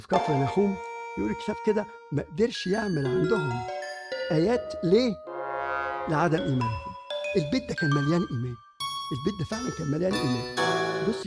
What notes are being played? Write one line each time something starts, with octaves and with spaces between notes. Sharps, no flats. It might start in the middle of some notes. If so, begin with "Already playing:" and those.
A#4 F5 A5
G#6
G#6
F#4
F6
A#5
F#5
D5
A6
C5
D#5
C#3 F4 C5
C#5
B5
D5
D#7
G6
D6
C#6
A4
B2 A5 D#6
A1 F#3 D5 F#5 G#5